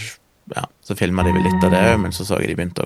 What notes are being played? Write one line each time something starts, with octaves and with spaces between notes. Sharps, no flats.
F2 F#3 A#5